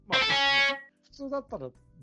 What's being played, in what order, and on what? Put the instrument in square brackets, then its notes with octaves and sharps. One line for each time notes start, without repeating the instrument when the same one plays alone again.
[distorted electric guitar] C4
A4
C#4